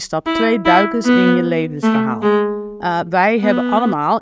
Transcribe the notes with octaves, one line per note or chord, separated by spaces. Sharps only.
E4
E4
B3
A3
G#3
B3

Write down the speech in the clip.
stap 2 duik eens in je levensverhaal. Uh, wij hebben allemaal,